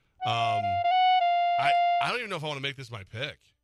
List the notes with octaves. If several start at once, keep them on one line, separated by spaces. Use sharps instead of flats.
F#5
F5
F5
F5
F#5
F5
F5